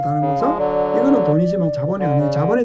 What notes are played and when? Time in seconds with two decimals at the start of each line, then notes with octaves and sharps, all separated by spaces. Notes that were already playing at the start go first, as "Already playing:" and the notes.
Already playing: F5
0.21 C#3
0.39 F3 G#3
0.58 D3 F#3 D5
1.99 D3 D5
2.18 C#3
2.35 D3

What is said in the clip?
다른 것은 이거는 돈이지만 자본이 아니에요. 자본이